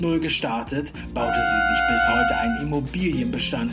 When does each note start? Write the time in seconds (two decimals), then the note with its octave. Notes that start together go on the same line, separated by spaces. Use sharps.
1.20 F5 F#5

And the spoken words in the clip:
Null gestartet, baute sie sich bis heute einen Immobilienbestand